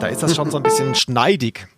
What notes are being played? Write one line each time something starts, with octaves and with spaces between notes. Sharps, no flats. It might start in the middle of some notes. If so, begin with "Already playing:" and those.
Already playing: G#2 F3 A3
A4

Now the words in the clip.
Da ist das schon so ein bisschen schneidig,